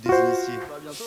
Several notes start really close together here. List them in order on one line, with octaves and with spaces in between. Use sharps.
F4 F#4 C5